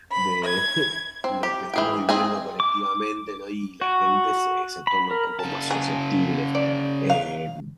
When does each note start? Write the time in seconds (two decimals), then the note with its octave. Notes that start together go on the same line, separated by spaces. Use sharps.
0.12 B5
0.45 G#6
1.24 C4
1.43 G4
1.74 E3 G#4 G5
2.09 C4 G#4 D#5 G#5
2.60 D6
3.81 F#4
4.87 B5
5.11 A#4
5.39 C#3 A5
5.71 G#4
6.55 D5
7.10 F5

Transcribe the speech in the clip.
de lo que estamos viviendo colectivamente, ¿no? Y la gente se, se torna un poco más susceptible. Eh,